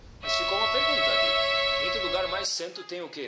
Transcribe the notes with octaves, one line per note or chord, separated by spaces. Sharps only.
C#5 E5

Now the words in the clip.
Mas ficou uma pergunta aqui. Dentro do lugar mais santo tem o quê?